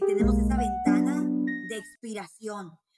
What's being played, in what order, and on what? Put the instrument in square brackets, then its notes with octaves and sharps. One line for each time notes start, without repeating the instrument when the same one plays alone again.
[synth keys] G4 G#4
B1 G#3 A#3
F#5
F#3 B3 D4
A#6